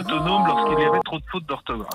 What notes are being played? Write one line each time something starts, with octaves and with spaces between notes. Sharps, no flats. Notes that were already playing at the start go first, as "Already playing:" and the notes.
F4 C#5 D#5
G#4 A#5
C3 C#4 A#4 C6
D#3 A3
C#3 F3 A#3